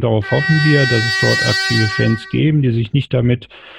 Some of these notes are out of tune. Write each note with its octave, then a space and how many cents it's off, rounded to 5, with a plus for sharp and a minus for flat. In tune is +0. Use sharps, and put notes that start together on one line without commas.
G4 -40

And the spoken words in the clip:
Darauf hoffen wir, dass es dort aktive Fans geben, die sich nicht damit